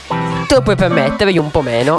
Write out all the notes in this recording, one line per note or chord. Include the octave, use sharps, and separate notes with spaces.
B1 E3 C4 G4 B4 A5
C3
A3 C4 C#5 D5